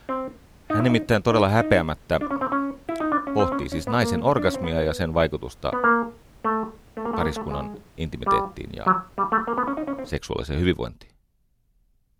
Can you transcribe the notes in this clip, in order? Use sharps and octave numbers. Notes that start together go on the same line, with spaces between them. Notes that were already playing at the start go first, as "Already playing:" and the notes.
C4
D#4
E4
D#4
D#4
D#4
D4
C#4
C4
C#4
E4
D#4
D4
C#4
C4
C#4
C#4
B3
A#3
D4
C#4
C4
B3
B3
A#3
A3
A3
A#3
A3
A#3
A3
G#3
G3
F#3
G3
A3
A#3
B3
C#4
D#4
C#4
C4